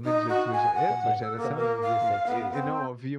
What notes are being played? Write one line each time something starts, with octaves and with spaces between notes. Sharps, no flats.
D#4
F#4
G#5
F#5
A4
A#3
A#3
F5
B3
C4